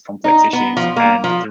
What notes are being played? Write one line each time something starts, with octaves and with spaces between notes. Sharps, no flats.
D#4
B3
F3
A#3
F3